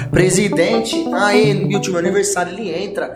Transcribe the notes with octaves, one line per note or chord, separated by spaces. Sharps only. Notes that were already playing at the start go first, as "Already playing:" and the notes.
Already playing: B2 D3
D3
E3
G3
D4
G4
E4
B3
D4
D4
B3
D3
D3
B3
G3